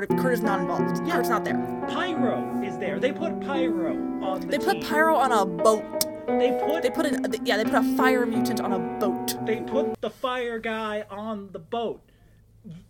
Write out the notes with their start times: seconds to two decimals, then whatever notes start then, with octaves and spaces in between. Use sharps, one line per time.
0.10 F3
0.44 C#4
0.79 F3
1.13 F4
1.48 B2
1.82 C#4
2.16 B2
2.51 B2
2.85 G3
3.19 G3
3.54 E4
3.88 C4
4.23 D4
4.56 A3
4.90 A3
5.25 A3
5.59 D#4
5.93 D#4
6.28 B3
6.62 G#4
6.96 C4
7.31 C4
7.65 C4
7.99 A3
8.34 B2
8.67 A#3
9.03 B2
9.37 B2
9.71 A3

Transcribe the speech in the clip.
To, Kurt is not involved. Yeah. Kurt's not there. Pyro is there. They put Pyro on the They team. put Pyro on a boat. They put They put an yeah, they put a fire mutant on a boat. they put the fire guy on the boat.